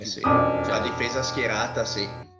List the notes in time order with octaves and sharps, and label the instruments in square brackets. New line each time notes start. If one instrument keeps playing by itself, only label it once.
[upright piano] E1 F2 C#4 D4 D6 D#6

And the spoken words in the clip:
chiusa. Sì. Cioè, la difesa schierata, sì.